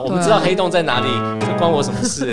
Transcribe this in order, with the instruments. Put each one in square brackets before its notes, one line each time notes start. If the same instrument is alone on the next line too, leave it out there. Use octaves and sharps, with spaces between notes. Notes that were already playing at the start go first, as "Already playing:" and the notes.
[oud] G#3 F4
[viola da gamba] A2 [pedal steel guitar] C#5 E5
[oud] B2 D#4 G#4 [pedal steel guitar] G3